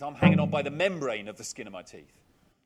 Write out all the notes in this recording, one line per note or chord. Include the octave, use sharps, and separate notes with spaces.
G#2 D#3 F3 F#3 G#3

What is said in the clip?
I'm hanging on by the membrane of the skin of my teeth.